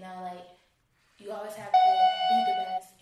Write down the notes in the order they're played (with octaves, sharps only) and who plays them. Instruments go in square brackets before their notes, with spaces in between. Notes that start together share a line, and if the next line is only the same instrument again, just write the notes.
[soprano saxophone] F#5